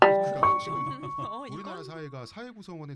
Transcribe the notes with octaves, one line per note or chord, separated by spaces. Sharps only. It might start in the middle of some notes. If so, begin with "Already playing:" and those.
G3
C#6